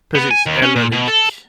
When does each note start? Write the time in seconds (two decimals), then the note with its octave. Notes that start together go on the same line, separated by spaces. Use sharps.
0.15 B3
0.31 G#5
0.46 D#2
0.62 C#4
0.76 A#2
0.92 B2
1.07 A4